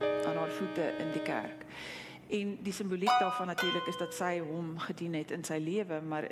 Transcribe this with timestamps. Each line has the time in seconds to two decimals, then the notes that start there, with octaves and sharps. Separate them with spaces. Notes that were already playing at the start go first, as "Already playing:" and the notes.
0.01 D#4 G#4 D5
3.07 F#5 B5 C#6 D#6
3.58 B4 C6